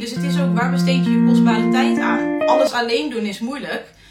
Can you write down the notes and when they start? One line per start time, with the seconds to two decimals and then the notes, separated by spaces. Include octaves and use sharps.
0.16 F3
0.62 F3
1.06 A#3
1.51 F4
1.97 D4
2.41 D#5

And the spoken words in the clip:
Dus het is ook, waar besteed je je kostbare tijd aan? Alles alleen doen is moeilijk.